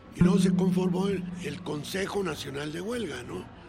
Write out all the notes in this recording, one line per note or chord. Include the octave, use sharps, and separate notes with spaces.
F3 G3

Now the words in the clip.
y luego se conformó el, el Consejo Nacional de Huelga, ¿no?